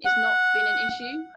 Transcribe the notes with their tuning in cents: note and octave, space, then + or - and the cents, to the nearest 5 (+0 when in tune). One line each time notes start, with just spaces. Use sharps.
F#5 -10